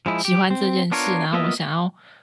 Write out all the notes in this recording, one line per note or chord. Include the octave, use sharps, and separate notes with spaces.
F3 G#3 E4
G4
C4
B3 D4 F4 A#4 C#5
A#3 B3 F4 D#5 E5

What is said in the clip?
喜欢这件事，然后我想要